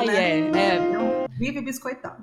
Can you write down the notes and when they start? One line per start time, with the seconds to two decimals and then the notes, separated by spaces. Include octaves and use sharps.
0.24 D#4
0.53 F4
1.00 C4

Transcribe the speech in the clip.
Ah, é, é. Vive biscoitando.